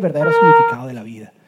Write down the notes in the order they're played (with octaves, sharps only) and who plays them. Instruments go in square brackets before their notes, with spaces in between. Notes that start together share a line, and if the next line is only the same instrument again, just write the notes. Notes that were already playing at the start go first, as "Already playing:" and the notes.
[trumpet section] A#4